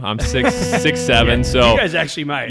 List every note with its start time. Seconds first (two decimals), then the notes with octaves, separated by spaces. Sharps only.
0.22 D2 B3
0.57 F#2 E3
1.12 E1 C2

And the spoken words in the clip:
I'm six six seven. So you guys actually might.